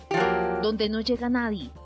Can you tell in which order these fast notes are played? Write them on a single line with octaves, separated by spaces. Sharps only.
G4 F3 F#3 A#3